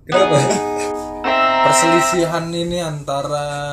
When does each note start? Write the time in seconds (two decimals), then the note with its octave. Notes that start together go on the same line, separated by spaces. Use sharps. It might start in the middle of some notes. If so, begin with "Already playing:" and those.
0.12 B3 D#4 G#4
1.24 C4 E5 A#5 E6